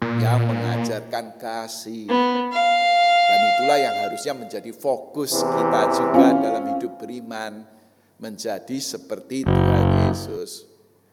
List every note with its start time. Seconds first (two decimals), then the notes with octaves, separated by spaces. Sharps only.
0.02 A#2
2.09 B3
2.53 F5
5.31 E2 C3 E3
6.13 C4 C#4 F4
9.46 F#1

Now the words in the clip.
yang mengajarkan kasih. Dan itulah yang harusnya menjadi fokus kita juga dalam hidup beriman. Menjadi seperti Tuhan Yesus.